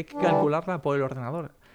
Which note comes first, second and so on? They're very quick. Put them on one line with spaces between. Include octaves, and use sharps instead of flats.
D4 E3 G3 D3